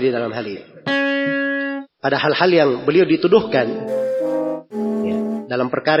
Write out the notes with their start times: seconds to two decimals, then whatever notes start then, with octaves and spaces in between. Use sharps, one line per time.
0.88 C#4
3.29 C3 A3
3.89 C5
4.19 E3 C4 D#4
4.72 B2 A3 D4 G#4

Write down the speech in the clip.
di dalam hal ini. Pada hal-hal yang beliau dituduhkan, ya, dalam perkara